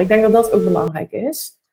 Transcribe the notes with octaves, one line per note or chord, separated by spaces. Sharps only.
A4